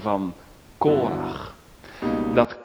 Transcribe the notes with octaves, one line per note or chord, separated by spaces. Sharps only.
G2 D3 F#3 B3 E4
C#2 B2 G3 A#3 D#4